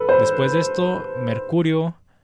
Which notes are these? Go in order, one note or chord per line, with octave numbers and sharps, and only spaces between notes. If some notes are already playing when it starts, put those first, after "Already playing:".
Already playing: A4 B4
C5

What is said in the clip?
después de esto, Mercurio